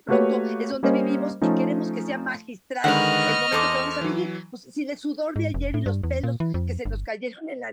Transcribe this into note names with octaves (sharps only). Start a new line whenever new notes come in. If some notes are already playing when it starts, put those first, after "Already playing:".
A3 A#3 F#4 G4 B4 C#5
G3 A#3 C#4 A#4 C5 D#5
F3 A3 C#4 D#4
D3 D#3 G#3 B4 D#5 F#5 C#6 F6
E2 A4 C5 D6
E3 F#3
G#2
F1
A2
G2
E2
A#2
E3
F2
G1